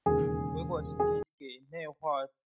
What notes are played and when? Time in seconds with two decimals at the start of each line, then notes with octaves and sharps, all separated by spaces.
0.06 E1 D#2 C#3 G#4
1.00 G#4